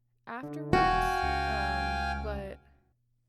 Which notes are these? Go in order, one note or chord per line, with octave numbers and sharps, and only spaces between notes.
D3
E1 F#4 F5 G5 G#5
C#2